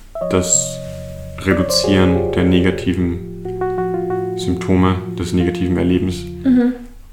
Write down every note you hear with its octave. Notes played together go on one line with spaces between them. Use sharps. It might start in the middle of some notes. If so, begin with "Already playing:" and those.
E5
F3 C#5 D#5
C3
E2
E2
F3 D5
C#5
C5 D5
C3 F#4 G#4
G#4
E2 F4 G4
E2
A2
F3
A2 F#4
F#4
F3 F#4
F4
A2 F#4
F3
A2
F3
F3 F4
C#3
E2